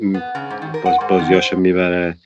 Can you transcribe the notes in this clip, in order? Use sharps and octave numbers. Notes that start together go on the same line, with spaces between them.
B3
C#3
G#2
D#3
A#4
F#5
G#2
D#3
C5